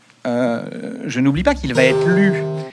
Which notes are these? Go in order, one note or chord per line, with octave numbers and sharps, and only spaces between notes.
C2
D#3 A#4
C3